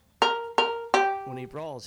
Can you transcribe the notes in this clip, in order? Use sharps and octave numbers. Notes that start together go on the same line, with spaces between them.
A#4
A#4
G4